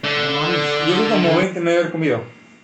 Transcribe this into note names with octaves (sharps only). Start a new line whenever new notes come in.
D3